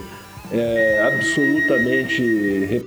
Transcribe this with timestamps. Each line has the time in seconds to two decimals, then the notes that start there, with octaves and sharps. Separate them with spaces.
0.76 E4 A#6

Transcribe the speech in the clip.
é, absolutamente